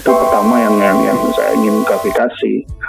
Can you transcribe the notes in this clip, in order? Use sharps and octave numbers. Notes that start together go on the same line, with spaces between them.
B4 E5 G5 C6 C#6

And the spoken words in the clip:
Itu pertama yang yang yang saya ingin klarifikasi.